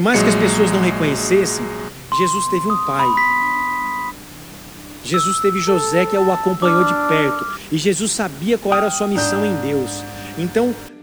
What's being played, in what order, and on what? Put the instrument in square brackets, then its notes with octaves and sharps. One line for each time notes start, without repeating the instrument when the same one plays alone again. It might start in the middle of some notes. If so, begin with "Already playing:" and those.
[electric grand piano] A#1 F#3 G#3 C#7
[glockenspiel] C6
D#6
B5
B6
E6
[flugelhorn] A4
A5
[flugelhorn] D4 [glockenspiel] D6 F6
[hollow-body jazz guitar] G5 [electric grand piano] D#6 F6
[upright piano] G#2 D4 G6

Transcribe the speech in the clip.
mais que as pessoas não reconhecessem, Jesus teve um pai. Jesus teve José que o acompanhou de perto, e Jesus sabia qual era a sua missão em Deus. Então,